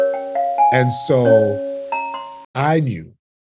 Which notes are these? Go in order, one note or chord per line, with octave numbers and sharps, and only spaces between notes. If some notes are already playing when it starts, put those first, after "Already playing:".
Already playing: C#4 G4 A#4 C#5
G5
F5
G#5
C#4 G4 C#5
A#5
C6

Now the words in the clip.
And so I knew